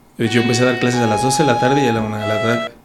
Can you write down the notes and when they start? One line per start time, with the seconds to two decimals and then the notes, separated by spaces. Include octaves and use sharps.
0.24 F#4
0.95 G#5
2.19 E5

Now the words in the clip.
Yo empecé a dar clases a las 12 de la tarde y a la 1 de la tarde.